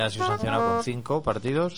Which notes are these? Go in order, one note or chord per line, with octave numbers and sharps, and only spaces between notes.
F#4
G#4
A3
C#4
A#3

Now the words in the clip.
ha sido sancionado con cinco partidos.